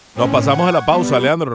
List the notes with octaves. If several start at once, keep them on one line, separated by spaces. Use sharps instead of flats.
A2 C4 C#4
F#5 C#6 G#6
G3 B3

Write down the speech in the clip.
Nos pasamos a la pausa, Leandro.